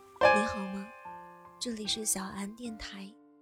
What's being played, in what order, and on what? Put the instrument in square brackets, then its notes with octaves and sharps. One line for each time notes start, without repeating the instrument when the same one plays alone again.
[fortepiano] C5 D5 G#5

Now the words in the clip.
你好吗？这里是小安电台，